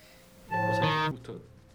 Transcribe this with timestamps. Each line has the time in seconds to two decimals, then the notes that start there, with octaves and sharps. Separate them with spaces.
0.51 A2 F3 A5
0.83 D#3